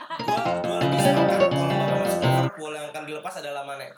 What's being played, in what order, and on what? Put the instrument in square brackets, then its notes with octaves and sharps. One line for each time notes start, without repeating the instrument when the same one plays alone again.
[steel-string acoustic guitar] A#4
G#4
G4
F2 F4
F2
C#3 F4
E4
G3
C#4
F2 E4
F4
F2
C#5
C#3
G3
F2
F2
C3 E4